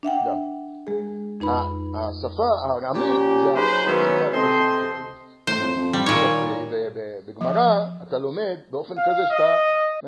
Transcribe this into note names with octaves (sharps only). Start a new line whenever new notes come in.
D4 E5 F#5 G5
G#3 G#4
F2 D#4 B4 B5
A#2 F3 C#4 G4
F#3 D#4 G#4 B4 C5
D#3 F#3 G#3 B3 C#4 E4
C3 C4 A4 C5 D#5 C6
A2 C5
F2
F2
G3
A#2 D#3 C#5
F3
F5
D#5